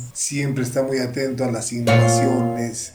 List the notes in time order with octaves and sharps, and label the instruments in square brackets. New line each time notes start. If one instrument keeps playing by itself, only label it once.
[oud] A#2 F4 C#5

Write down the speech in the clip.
Siempre está muy atento a las innovaciones,